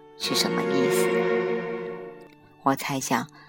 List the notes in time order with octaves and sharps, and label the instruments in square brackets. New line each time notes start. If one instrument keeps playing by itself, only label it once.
[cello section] F3 A#3 F4 F#4 A#4 C#5